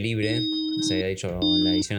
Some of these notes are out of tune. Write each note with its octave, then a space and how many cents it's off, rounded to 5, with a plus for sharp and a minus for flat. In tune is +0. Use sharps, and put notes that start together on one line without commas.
D#4 +10
D#4 -40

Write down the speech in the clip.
libre, que se había dicho en la edición